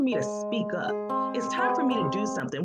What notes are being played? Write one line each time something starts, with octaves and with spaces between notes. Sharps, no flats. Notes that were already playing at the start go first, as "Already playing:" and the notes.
G#3
G#4
C4
B3
C4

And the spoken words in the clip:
me to speak up it's time for me to do something.